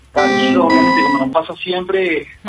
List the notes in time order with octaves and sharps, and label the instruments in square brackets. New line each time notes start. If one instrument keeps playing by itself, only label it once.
[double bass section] G#3 B3 C4 [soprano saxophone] G4
[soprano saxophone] B5